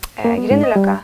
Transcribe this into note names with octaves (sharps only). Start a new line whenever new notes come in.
A#3
B3
G#2
D#5
G3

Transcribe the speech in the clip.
eh, Grünerløkka.